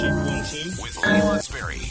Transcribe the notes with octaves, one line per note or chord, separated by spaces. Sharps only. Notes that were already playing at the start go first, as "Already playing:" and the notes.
Already playing: F2 D3 G#3 D4 G6
G2 D#3 G#3 D4 G#6